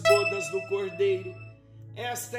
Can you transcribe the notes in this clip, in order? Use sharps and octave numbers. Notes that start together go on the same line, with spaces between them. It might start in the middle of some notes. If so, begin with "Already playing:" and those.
E5 E7